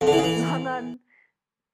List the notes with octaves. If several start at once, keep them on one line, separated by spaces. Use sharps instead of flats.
F2
D3
E3
C#3
E3